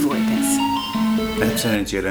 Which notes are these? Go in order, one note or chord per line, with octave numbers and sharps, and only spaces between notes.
A3
C#4
A#5
C6
A3
A4
A3
D5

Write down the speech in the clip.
volt ez? Hát szerencsére